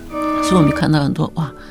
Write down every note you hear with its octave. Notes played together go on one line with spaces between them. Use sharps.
D#4 D5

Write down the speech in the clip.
所以我们看到很多哇，